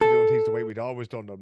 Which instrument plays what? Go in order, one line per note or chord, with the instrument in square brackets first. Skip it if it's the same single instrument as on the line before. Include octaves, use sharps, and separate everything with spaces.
[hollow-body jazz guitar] A4